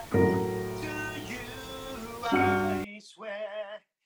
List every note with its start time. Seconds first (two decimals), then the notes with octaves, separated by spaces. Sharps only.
0.14 A2 F#3 A#4
2.32 G2 F#4 F#5 F6 C#7